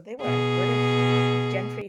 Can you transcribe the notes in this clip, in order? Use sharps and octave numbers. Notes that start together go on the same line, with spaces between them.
B2 G#4